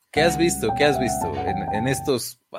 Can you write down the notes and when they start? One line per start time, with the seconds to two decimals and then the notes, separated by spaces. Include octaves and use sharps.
0.16 C#2 F#5
0.42 G3
0.69 B2 G5
0.82 F#5
0.95 C#2 E5
1.08 F#5
1.21 F#2 A5
1.37 F#5
1.47 E3 G5
1.68 G5
1.74 C#3 A5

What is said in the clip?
¿Qué has visto? ¿Qué has visto en, estos,